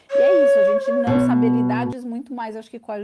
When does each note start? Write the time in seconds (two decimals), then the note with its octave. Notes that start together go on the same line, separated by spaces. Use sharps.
0.11 C#5
1.07 B2